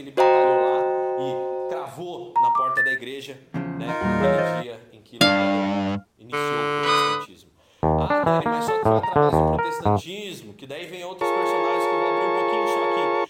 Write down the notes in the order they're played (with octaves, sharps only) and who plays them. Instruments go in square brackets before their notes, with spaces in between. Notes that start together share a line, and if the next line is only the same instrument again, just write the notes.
[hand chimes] F#4 C5 D#5 G5 A#5
[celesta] A#5
D6
A6
[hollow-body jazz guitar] E2 C#3 F3
[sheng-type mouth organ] D#4 F4 A#4
[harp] E2 G3 [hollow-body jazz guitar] A#2 F#4
[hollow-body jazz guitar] E3 [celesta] G#4 C#5 [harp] F5 G#5 E6
[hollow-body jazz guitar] E3 C5 D#5 [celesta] A6
[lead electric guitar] G2 [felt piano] D4 [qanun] F5
[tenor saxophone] D3
[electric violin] B4 D#6
[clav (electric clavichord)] D#2
D4
E3
A#3
A4
A2
A#5
D3
D#2
A#4
G#2
[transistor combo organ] F4 G#4 A#4 C#5 A5 C#6